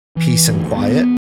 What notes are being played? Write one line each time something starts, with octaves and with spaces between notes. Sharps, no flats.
E3
D2
B3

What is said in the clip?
peace and quiet.